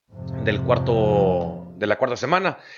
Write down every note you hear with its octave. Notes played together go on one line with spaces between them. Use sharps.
F2 G#2 C3 F3